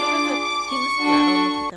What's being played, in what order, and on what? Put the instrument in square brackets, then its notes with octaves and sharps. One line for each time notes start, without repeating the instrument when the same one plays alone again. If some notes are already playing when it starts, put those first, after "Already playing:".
Already playing: [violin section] D4 F4 G#4 D6
D6
C#6
D4 F#4 A4